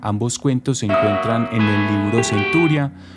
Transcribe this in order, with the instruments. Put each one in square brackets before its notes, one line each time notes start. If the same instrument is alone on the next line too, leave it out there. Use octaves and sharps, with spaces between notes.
[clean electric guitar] F#3 A#3 F#4 [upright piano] E5 D#6
[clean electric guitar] A3 B4 G#5
[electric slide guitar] G4
[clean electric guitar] F#4 G5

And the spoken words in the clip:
Ambos cuentos se encuentran en el libro Centuria,